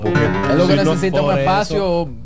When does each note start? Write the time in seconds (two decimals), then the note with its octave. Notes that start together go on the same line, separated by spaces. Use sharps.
0.05 F3
0.15 D3
0.24 F#2
0.34 G2
0.43 C#3